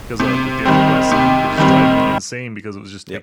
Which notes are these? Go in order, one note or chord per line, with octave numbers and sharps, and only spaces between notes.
C3
D#3 G3 C4
C3
D#3 G3 C4